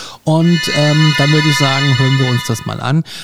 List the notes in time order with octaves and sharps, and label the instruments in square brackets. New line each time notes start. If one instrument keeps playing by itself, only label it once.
[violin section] B5 D#6 F#6 A6 C7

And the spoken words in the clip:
und ähm, dann würde ich sagen, hören wir uns das mal an